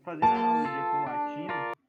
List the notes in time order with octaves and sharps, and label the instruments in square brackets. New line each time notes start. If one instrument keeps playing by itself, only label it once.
[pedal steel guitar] A#3 [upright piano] A5
[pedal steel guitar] F4 A4
D4
F4 A#4 D5